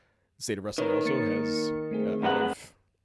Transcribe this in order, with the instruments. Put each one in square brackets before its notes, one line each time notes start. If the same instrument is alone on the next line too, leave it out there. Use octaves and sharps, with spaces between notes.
[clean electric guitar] D#3 [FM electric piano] B4 C#5 A#5
[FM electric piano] A#3 A6 C#7
A3 C4 G#4
[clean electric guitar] C2 B3 F#5 [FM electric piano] G#4 A#5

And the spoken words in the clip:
state of wrestling also has uh, out of